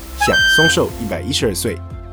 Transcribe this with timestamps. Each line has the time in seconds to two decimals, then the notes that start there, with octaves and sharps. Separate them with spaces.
0.21 G#5
0.27 E6
0.33 G6